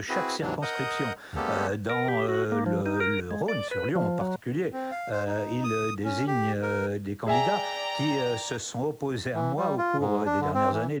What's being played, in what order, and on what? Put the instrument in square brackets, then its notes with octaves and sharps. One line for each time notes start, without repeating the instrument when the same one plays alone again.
[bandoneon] C4 E4 F#4 G#4 B4
D#2 G#2 C3 E3 F#3 D4
A#4 D#5 F#5 D#6 G6
G#3 A#3 B3 C#4 G4 A4
[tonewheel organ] A#4
G4
F#4
A#3
F3
D#4
A#4
G#3
D5
B4
F3
F#3
[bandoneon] C4
F5
C5
D#4
D#6
C#4
G4
A#4
[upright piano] G#4 E5 G#5 [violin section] D5 G5 A#5
[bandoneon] E3
G3
F4
G#2
D4
D3
C4
E3